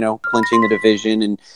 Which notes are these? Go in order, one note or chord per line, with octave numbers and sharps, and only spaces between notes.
F6
B5
A#6
C6
B6